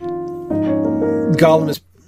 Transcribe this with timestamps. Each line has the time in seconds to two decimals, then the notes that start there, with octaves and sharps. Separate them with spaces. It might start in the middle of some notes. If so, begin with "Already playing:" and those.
Already playing: F2 D#3 F4 F5
0.50 G#2 F3 D#4 D#5
0.67 C#4 C#5
0.84 A#3 A#4
1.02 A#3 A#4
1.53 C#4 C#5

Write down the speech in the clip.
Gollum is.